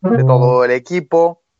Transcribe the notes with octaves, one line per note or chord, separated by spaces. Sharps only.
F#3
A#3
C3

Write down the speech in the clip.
de todo el equipo.